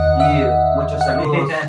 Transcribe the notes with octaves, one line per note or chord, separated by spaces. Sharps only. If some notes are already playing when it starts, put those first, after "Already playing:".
Already playing: E2 D#3 D#5 F#5
E5
F#5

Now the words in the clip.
muchos saludos.